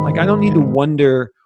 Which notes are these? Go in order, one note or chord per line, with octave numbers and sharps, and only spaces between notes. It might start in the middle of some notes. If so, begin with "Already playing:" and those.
Already playing: G#2 D#3 B5